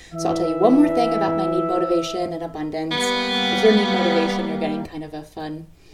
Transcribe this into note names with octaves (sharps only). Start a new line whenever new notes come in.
E3 E5
G3 A#3 B3